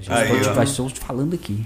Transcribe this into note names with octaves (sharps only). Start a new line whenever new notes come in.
C3
C3
C#3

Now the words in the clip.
Já Aí, estou, te, estou te falando aqui.